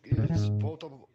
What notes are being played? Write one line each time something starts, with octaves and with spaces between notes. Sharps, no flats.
B2
A2
D3
E3
G#2